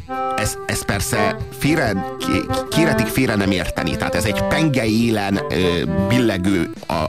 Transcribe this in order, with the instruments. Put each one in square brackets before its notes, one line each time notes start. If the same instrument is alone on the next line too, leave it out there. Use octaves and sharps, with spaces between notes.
[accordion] C4 [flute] G4
[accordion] A3 [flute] G4
[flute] A4
G4
[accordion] C4
C4
[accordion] C4 [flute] E4
[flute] A4
[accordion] C4 [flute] G4
[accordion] A3 [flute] G4
[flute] E4
G4
E4
G4
C5
D5
[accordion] C4 [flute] C5
[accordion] A3
C4
A3
G3
[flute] G4
E4
G4
[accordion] D3
D3
[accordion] G3 [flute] E4